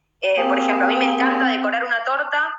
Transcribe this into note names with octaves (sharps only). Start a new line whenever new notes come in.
A#3 C4 G4 G#4